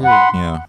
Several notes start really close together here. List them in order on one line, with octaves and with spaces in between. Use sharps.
F#5 B5 C6